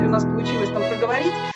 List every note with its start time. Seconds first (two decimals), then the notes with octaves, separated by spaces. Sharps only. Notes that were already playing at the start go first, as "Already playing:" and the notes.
Already playing: E2 B2 G#3 D#4 G#4
0.44 B4 D#5
0.78 C#5 E5
1.11 G#4 B4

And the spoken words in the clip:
у нас получилось там проговорить,